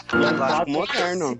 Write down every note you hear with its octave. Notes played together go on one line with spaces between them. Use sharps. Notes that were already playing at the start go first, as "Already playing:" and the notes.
A#2 F3 F6